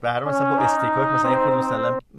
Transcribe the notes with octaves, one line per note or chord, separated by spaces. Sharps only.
C#4
D#4
C4
C4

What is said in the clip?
به هر مثلا با استیکاک مثلا یه خورده مثلا